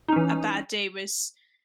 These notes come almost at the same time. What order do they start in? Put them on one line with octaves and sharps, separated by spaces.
D#4 C#4 E3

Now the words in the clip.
a bad day was